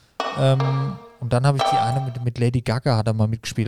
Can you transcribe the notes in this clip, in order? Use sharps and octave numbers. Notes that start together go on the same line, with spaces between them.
F#4
A#3
E5 G5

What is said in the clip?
Ähm, und dann habe ich die eine mit, mit Lady Gaga hat er mal mitgespielt,